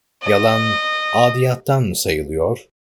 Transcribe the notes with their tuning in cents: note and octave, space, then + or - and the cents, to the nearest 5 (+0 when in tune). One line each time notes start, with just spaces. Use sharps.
D#5 -20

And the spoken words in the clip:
yalan adiyattan sayılıyor,